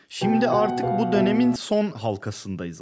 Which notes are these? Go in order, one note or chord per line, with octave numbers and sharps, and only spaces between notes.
B2 G5
B2 F#5
B2 F5
B2 E5